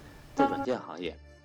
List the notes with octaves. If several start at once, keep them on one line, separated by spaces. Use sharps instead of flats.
C#4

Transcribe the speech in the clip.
在软件行业，